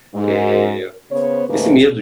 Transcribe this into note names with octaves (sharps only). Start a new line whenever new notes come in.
G#2
C#3 B3 C5 C#5
D#2 G#2 C#3 A3 A#3 B4